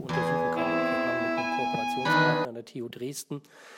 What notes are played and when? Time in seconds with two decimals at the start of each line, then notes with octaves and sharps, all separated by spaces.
0.09 E2 G#4
0.56 C4 E4
1.38 G#5
2.05 D#3 E3 D4 D#4 B5